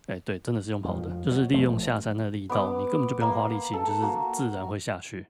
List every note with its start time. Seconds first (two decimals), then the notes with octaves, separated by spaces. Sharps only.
0.84 F2 F3
1.31 F#3
1.53 F1 F3 A3
2.50 B3 D6
3.21 A#3
3.73 A4
4.02 A#3 F#4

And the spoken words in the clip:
哎，对，真的是用跑的，就是利用下山的力道，你根本就不用花力气，你就是自然会下去。